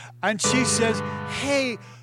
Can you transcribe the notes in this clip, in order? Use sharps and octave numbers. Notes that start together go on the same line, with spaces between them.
G2 D3 G#3 B4 D6 D#7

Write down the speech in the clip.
And she says, Hey,